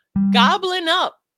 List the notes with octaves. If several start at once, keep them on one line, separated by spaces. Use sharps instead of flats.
G3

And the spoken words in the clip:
gobbling up